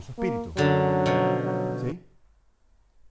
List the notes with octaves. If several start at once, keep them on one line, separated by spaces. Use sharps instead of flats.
A#3
F#2 D3 F#3 D4
B2 F3
F#3